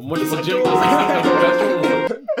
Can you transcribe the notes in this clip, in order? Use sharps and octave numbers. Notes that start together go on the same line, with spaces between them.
D#4
F#3 G#3 E5
D4 A#4 C5
A#4 C5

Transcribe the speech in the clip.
Moi, je pense direct à sa salle d'invocation, moi.